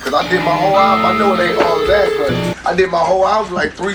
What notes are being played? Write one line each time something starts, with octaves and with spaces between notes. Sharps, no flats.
D4 G#4
D#3
A3 E4 D#6 E6 C7
F3 F4
G#4 A4
B2 F3 D#4 D5